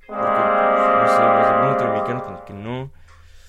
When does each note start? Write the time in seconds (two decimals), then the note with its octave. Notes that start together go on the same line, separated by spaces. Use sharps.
0.11 G3 G#3 A#3 C4